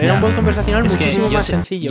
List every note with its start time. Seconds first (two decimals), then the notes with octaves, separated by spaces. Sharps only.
0.02 C3
0.19 F#2
0.40 E2
0.58 A#1
0.81 F2
1.12 G3
1.28 G1
1.51 F2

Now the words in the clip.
Era Ya. un bot conversacional Es muchísimo más sé- sencillo.